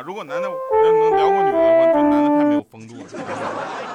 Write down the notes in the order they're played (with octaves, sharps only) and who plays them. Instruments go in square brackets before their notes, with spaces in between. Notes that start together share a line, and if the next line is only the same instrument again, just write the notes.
[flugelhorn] C5
A4
G4
E4
D4